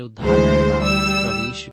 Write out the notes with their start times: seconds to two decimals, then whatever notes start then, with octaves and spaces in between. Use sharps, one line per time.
0.21 D2 E3 G#3 C5
0.80 G3 E6